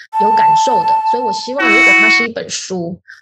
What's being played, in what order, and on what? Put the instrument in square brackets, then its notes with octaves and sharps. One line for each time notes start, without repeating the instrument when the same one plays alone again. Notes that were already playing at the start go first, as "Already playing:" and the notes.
[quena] A5
[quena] E4 [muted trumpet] F#4